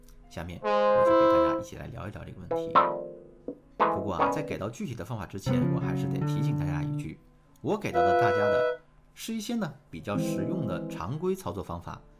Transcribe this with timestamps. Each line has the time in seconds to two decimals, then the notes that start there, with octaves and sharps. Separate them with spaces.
0.64 G#3 C5
1.05 E4
2.51 E3
2.75 D#3 F3 G3 A3 C4
3.80 G#2 E3 G#3 A3
4.19 D#3 G3 B3 C#4 G#5 A5
5.46 C3 G3 B3
5.61 C#3 F3
5.81 C#3 F#3
6.21 D3
7.94 F4 B4 E5
8.38 D#4
10.14 D#3 E3 G#3 C4